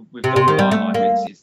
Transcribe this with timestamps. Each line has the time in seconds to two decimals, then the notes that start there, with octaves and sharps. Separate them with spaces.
0.24 C3
0.36 C3
0.48 D#3
0.59 G3
0.71 A3
0.94 A#3